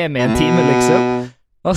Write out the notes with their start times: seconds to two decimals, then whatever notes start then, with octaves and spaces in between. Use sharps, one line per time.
0.18 B2
0.26 A2
0.35 B2